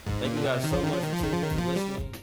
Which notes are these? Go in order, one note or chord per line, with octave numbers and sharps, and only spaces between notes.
G#2
A#2
D3
C3
D#3
F3
D#3
F3
D#3
F3
D#3
F3
D#3
F3
G3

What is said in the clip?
Thank you guys so much for tuning in and listening.